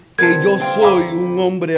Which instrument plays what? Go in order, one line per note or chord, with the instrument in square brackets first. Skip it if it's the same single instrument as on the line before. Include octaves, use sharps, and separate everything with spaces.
[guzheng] C3 G3 B3 [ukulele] A#4 B4 A5 [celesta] G#6
[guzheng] D3 C4 F4 [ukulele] D4 G5
[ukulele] E4 F5 A#5 [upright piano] G5 B5 D6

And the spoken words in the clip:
que yo soy un hombre